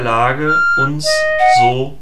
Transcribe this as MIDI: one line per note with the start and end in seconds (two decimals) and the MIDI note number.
0.46 0.84 89
1.04 1.52 75
1.39 1.68 78